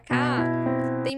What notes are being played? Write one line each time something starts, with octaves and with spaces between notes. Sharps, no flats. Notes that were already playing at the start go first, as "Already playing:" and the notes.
B2
E4
C4